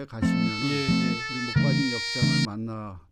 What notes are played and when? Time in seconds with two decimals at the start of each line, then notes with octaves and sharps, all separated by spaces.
0.22 F3 A3 C4 A4
0.88 F3 A3 C4
1.55 C#3 E3 A3 D4 A#4
2.22 C#3 E3 A3 D4